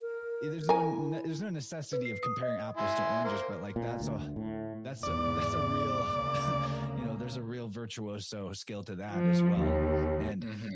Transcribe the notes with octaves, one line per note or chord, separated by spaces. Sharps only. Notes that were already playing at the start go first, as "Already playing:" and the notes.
A#4
E4 A#4 G#5
B4
C7
D#6
D#5
E4 G#5 C6
A#3 C5
A#2
D2
A2
E2 G#2 D5
D2 C#3 A#3
F3
D#2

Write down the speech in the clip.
there's no there's no necessity of comparing apples to oranges but like that's a that's a, that's a real, you know, there's a real virtuoso skill to that as well. And mm-hmm.